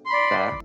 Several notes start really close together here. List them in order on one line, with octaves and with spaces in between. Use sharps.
C6 B5 D5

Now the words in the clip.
tá?